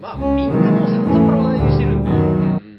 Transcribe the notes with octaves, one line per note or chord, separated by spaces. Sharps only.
C#2 C#4
C3 D#3 E3 F#3 G#3 A#3
E2 G#2 E3 A3 C#4
D2 A#2 D3 G3
F#2 B2 D#3 F#3